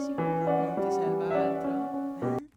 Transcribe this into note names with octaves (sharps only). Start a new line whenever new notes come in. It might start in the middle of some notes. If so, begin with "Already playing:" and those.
Already playing: C#4 D5
E3
C#4 D5 F#5
G3
E3
E5
C#4 D5 F#5
C#4
C#4
B2 G4